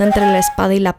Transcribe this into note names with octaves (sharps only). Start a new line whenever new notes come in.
D#5
G5
G#5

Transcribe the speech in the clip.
entre la espada y la